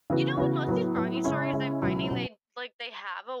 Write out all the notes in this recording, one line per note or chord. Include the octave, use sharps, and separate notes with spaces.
C#3 E3 B3 F#4
C#3 E3 B3 F#4
A2 F#3 B3
A2 F#3 B3
C#3 G#3 C#4 E4
C#3 G#3 C#4 E4
C#2 B2 F#3 C#4 E4
B2 F#3 C#4